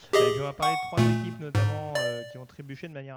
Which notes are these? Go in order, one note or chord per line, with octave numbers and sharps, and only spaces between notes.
G4 G#4 D#5
F#5 C#6
A#2 A3
G#2
D5